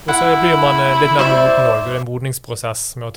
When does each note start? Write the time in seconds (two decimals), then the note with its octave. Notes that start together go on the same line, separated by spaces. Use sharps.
0.08 E4 F#5
1.19 C5 D5 E5